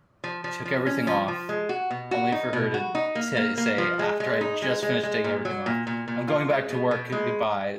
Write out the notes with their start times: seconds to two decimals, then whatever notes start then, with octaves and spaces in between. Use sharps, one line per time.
0.24 F3
0.44 F3
0.65 F3
0.86 C#4
1.07 F3
1.28 F3
1.49 G#3
1.69 F#4
1.91 B2
2.11 F#4
2.32 D#4
2.53 B2
2.74 F#4
2.95 D#4
3.15 A#3
3.37 A#3
3.58 A#3
3.78 F3
3.99 G#3
4.20 G#3
4.41 D#4
4.62 G#3
4.83 G#3
5.03 G#3
5.24 A#2
5.45 F#3
5.66 A#2
5.87 A#2
6.08 A#2
6.28 F4
6.50 G#3
6.70 B2
6.91 B2
7.12 G#3